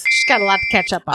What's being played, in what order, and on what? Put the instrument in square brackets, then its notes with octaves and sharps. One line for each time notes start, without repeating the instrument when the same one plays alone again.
[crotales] C7 D7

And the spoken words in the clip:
She's got a lot to catch up on.